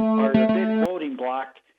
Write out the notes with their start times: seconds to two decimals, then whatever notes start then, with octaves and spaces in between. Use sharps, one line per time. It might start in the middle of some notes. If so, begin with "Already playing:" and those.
Already playing: A3
0.34 A3
0.49 A3